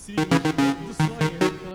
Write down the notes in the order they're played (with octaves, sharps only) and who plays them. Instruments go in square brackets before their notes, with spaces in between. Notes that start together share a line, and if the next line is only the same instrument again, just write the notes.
[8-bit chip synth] D#3
C#3 E3
D#3
C#3
D#3
D#3
D#3 F#3